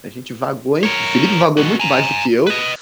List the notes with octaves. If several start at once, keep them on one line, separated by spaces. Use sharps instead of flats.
A#4 C#5
G#3 F#4
G#5 A#5
B4 D#5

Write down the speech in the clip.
A gente vagou, hein? O Felipe vagou muito mais do que eu,